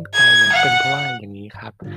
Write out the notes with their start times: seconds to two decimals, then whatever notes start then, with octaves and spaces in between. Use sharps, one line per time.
0.14 G#6
0.53 F#5